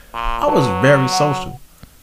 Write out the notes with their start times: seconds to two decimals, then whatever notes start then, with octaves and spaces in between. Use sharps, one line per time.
0.14 A#2
0.47 F#3 B4 A5
1.12 F#5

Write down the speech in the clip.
I was very social.